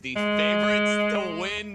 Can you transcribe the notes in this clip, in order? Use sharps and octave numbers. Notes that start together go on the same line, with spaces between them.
G#3